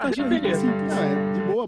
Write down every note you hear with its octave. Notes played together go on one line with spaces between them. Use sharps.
G2
D3 G3
G2
D3 G3
G2
D3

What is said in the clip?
Aí, taxar rico, é simples. Não, é de boa,